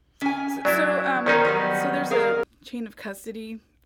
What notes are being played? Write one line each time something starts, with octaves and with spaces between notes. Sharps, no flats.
C#4 G#5
F#3 D4 E4 D5
D#3 C#4 D#4 A#4 C5 D5 A#5
F#3 G3 B3
G#4 A#4 F5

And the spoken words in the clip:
So, so, um, so there's a chain of custody